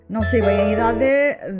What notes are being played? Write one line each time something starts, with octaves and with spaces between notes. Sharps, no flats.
F2 E5 A6
G#4 A4 E5 F5
D5
E4 A#4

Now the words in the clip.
Não sei bem a idade de-